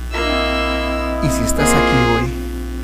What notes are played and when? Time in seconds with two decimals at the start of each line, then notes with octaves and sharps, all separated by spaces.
0.12 A#3 E4 D#5 E6
1.59 A#3 G#4 C5 C6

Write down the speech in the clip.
Y si estás aquí hoy,